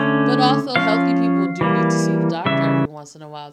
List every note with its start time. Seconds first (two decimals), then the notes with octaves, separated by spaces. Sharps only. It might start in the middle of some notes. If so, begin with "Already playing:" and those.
Already playing: D3 A3 C#4
0.76 F3 C#4 F5
1.61 E3 G3 A#3
2.45 C#3 E3 G3 E5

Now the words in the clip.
but also healthy people do need to see the doctor every once in a while